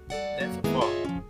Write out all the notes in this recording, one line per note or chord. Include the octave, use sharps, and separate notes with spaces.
G3 A4 D5 F#5
F#3 A#3 F#4
D#3 G#3 A#3 B3 E4 G#4
F4 G#4 C#5 D#5 E5
F3 C#4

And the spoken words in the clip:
Dessa forma,